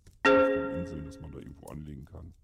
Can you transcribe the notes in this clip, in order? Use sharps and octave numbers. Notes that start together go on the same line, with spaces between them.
C#4 G#4 C5